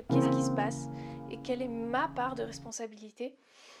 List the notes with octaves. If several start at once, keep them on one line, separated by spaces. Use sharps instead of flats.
C#3 E3 A#3 C4